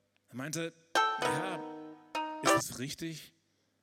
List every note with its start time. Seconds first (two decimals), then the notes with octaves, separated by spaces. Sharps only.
0.95 A4 G5
1.22 D#3 B3
2.15 D#4
2.46 E4 G4 B4 D5